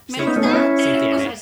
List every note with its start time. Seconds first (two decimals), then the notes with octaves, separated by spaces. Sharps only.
0.19 C#4 E4
0.27 B3 D#4
0.36 A3 C#4
0.45 B3 D#4
0.53 C#4 E4